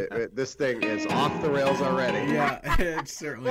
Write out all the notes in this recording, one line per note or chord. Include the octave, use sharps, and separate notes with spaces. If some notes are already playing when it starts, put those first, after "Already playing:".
D#4
G2 A#2 E3 F3 G3 G#3
E2 F3 F#3 G#5 B5
D3 G#3 G4 B4 B5
A#3 E4